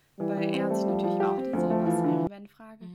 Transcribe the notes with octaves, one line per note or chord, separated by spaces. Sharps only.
E3 G3
E3
C4
A3
F3
F3
G4
C4
D2 F3
A3
E3 F3
D3